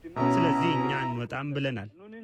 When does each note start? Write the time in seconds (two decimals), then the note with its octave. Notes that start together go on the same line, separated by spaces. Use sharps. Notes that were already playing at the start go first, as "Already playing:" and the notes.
0.16 B2 C#4 E4 E5 A#5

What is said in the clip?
ስለዚህ እኛ አንወጣም ብለናል።